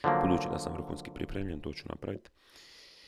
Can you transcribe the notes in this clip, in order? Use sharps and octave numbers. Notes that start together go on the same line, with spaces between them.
D3 F3 F#3 A#3